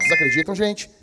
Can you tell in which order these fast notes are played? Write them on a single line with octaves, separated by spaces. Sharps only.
C7 D#7 A6